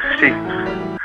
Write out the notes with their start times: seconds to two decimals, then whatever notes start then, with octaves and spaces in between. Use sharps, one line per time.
0.04 C#4
0.11 D4
0.18 D#4
0.24 A2 E3 E4
0.45 F#3 F#4
0.53 A2
0.66 G3 G4
0.80 E3